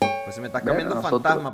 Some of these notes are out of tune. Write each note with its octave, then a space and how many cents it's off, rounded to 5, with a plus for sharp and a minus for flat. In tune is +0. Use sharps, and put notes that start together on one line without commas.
C#5 +0 G5 +25